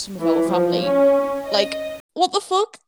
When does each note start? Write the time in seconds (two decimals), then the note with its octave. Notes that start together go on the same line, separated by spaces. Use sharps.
0.19 E3
0.47 F3
0.80 C#4
1.45 D#5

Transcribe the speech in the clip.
some of our family, like." What the fuck?